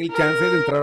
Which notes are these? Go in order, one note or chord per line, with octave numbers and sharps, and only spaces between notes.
A#4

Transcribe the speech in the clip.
el chance de entrar